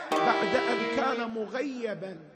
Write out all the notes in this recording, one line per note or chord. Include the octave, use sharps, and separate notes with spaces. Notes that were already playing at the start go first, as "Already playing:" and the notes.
D#3 G3 E4 G4
A#3